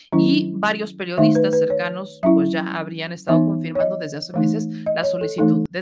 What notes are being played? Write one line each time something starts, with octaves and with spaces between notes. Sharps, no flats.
D#3 F#3 C#4 E4
D#3 A3 D#4 E5
B4
B4
C#5
F#3 C#4 E4 E5
E3 B3 D#4 E5
C#5
D#5
E3 A3 D#4
D#5
C#5
A4
E3 A3 D#4 A4